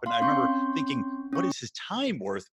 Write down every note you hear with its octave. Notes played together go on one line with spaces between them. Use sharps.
F5 C6
C4 C#4 C6 C#6 G6
C#4 C#6